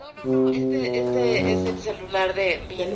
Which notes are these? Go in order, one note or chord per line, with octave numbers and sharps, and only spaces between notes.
C3
C3
B2
F#2